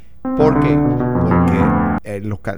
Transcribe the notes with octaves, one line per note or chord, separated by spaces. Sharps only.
C4
C2
D3
D3
B2
B2
F2
F2
B3
D2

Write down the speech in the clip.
¿Por qué? Porque eh, los,